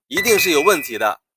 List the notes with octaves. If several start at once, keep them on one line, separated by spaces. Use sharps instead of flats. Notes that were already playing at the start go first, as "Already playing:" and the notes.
B6
D7
D#7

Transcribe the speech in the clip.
一定是有问题的。